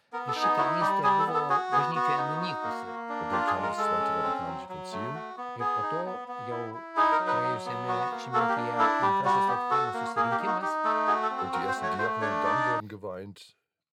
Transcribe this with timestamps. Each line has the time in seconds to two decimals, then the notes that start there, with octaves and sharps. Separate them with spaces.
0.13 B3 A#4
0.28 A4
0.36 D#4
0.43 G#4
0.58 E4 F#4
0.81 G3 G4
1.03 G3 G#4
1.19 A4
1.26 B3
1.34 A4
1.50 F#4 G#4
1.72 B3 G#4
1.95 B3 F#4
2.18 D#4
2.41 F#4
2.63 A#3
2.86 A#3
3.09 D4
3.32 F4 G4
3.47 G#4
3.55 G#3
3.63 A#4
3.77 G#3 A4
4.00 C#4
4.23 C4
4.46 F#3
4.69 F#3
4.92 A3
5.15 F#4
5.37 B3
5.60 B3 G#4
5.83 D#4
6.06 B3
6.28 B3
6.51 E4
6.74 E4
6.97 D#4 G#4
7.12 A#4
7.20 F#3
7.27 B4
7.43 F#3
7.66 B3
7.88 F#4
8.11 A#3
8.34 A#3 A4
8.49 G4
8.56 D4
8.79 E4 A4
9.02 G3 G4
9.25 G3 F#4
9.48 B3 G4
9.71 F#4 A4
9.94 A#3
10.16 A#3 G#4
10.31 G4
10.39 D#4
10.47 F#4
10.62 D#4 G4
10.84 A3 A4
11.07 F#4 G#4
11.23 A4
11.30 C4
11.38 A4
11.53 F#4 A#4
11.68 C5
11.76 A3
11.83 C#5
11.98 A3 C5
12.21 D4 C#5
12.44 D#4 D5